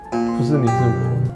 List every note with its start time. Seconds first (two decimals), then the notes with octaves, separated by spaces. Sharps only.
0.12 A#2
0.67 F#2 B2 G4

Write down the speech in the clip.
不是你是我，